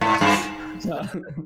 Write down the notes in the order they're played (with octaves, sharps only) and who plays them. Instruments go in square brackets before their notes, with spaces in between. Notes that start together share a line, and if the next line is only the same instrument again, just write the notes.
[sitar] G#2
G2